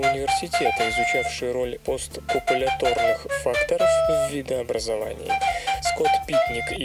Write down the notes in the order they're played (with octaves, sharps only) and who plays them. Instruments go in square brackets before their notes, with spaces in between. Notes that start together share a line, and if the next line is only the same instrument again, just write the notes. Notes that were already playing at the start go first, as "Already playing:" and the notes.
[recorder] F5
G5
F5
G5
F5
F5
F5
G5
F5
F5
E5
C#5
D5
E5
G5
G5
F5
G5
F5
G5
E5
F5